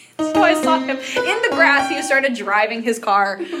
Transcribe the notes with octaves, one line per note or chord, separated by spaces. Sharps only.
D#4
D#4
C4
B4
C#4
G5